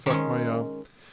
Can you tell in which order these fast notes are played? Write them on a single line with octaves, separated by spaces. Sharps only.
D#3 C#4 G#3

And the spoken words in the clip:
sagt man ja,